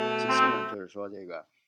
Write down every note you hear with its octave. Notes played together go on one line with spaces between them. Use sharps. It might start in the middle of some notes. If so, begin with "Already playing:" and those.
Already playing: B2 A3
C4